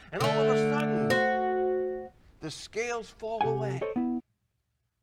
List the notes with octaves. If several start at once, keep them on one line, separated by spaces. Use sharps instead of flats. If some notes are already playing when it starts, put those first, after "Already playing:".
D3 A3
F#4 C5
C3 G4 A4 F#5 G#5
A4 C5 C#5 D#5
B3 E4